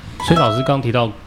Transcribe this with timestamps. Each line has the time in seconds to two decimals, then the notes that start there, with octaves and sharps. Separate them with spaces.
0.20 B5
0.28 G#5
0.36 E5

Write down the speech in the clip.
所以老师刚提到